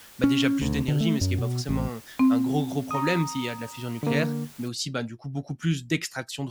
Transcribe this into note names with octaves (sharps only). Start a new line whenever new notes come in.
C#4
D2
D3
A3
F#2
B2
A1
C4
A#5 D#6
D3 A#3